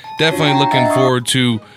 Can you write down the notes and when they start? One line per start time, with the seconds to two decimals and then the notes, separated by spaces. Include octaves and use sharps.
0.04 A5
0.18 A5
0.31 D4 F4 F#4 C#5
0.45 G5 A#5
0.72 D4 D#5 E5 F#5 A6
0.90 C#6 D#6 G#6 C7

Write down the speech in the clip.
Definitely looking forward to